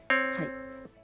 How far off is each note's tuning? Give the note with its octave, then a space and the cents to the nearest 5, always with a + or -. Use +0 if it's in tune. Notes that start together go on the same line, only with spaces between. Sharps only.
C4 +10 C#5 +0